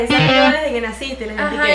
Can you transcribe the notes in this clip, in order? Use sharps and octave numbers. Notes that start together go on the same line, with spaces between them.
D4
D#3
C4